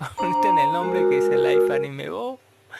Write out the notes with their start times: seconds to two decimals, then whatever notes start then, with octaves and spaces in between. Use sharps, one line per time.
0.18 D4 C5 A#5
0.81 G#3 F#4 A#4